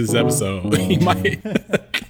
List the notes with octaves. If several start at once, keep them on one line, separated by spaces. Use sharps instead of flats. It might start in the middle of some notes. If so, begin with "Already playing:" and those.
C#3 E3
B2 D3
G#2
F#2
G#2
F#2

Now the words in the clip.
this episode. He might,